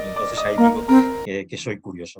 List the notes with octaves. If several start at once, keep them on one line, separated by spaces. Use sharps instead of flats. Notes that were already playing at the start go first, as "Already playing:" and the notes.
Already playing: A#4 D5 D#5
D5 D6
D#5 D#6
A#3 A#4 A#5
C4 A#4 A#5